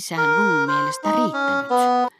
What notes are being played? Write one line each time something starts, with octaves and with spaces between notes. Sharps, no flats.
A#4
C5
D#4
C#4
B3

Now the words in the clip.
sään luun mielestä riittänyt.